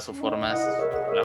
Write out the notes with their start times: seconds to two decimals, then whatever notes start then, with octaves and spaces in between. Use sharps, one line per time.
0.11 C#4
0.21 D#4
0.50 E4 D#5 F#5
0.64 G#4 D#5 F#5
0.79 A#4 C#5 E5
0.93 G#4 D#5 F#5
1.07 A#4 C#5 E5